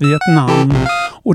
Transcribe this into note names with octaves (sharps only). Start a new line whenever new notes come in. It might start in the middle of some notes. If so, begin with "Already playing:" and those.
E6
F#5
E3 G4 A4
A#1 C3
F5 D#6